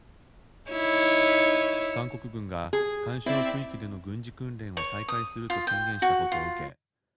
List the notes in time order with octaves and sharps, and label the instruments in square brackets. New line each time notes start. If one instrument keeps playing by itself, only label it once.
[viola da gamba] D#4 E4 C#5
[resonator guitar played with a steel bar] G#4
[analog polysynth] C4 D5 E5 [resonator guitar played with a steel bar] E4
[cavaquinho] C#5
D#6
F4
G5
F#4
F4